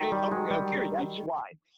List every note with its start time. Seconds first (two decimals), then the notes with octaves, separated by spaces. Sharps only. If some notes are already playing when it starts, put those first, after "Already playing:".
Already playing: D#3 F#3
0.12 G3
0.31 F#3 G#3
0.51 G3